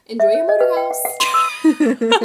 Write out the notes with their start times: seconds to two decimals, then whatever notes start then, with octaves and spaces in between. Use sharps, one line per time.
0.20 E5
0.34 C#5
0.49 D#5
0.61 B4
0.77 G5
0.91 F#5
1.05 F#5
1.20 C6
1.34 E6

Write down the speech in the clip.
Enjoy your murder house.